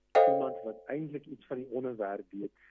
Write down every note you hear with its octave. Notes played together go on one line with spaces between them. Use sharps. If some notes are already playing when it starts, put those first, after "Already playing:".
A4 C5 C#5 D#5 F5 G5